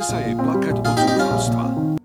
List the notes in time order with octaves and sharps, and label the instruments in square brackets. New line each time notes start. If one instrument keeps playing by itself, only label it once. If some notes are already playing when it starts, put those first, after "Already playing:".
Already playing: [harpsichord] F4 G#4
[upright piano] A#1
A#2
C4
G3
A#1
[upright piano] A#2 [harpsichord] F4 G#4
[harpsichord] D#4 G4
[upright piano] C4
[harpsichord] D#4 G4
[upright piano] G3 [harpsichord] C#4 F4
[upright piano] A#1
A#2
C4
D#3